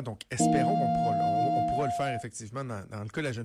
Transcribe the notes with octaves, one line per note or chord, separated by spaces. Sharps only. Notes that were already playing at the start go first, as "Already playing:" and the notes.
E3 A#3 D#4 F5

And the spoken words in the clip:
Donc, espérons qu'on pourra, on, pourra le faire effectivement dans, le cas de la jeune